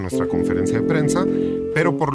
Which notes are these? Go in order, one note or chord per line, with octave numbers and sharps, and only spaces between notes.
C3 A4
F1
C#3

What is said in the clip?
nuestra conferencia de prensa, pero por